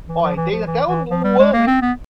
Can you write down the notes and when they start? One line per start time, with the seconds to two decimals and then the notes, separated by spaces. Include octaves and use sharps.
0.08 E3
0.23 F3
0.37 E3
0.51 F3
0.66 E3
0.87 E3
1.10 F3
1.24 G3
1.39 G#3
1.53 A#3
1.67 C4
1.82 B3